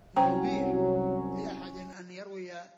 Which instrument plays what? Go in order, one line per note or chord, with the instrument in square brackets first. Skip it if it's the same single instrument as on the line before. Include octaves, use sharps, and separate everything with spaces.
[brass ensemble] C2 F#3 [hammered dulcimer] C#4 [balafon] C5 G5 A#5